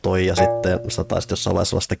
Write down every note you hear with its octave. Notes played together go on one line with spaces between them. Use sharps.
A#2